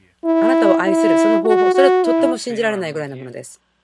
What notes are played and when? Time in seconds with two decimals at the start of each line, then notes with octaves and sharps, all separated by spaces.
0.25 E4
0.85 E4
1.45 F#4
1.74 F#4
2.04 E4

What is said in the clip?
あなたを愛する、その方法、それはとっても信じられないぐらいのものです。